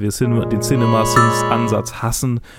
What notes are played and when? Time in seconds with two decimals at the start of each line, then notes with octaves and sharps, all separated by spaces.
0.23 A#2 G#3
0.77 C#5 B5
1.16 D6 E6 A6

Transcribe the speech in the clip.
wir Cinema, den Cinema-Sins-Ansatz hassen.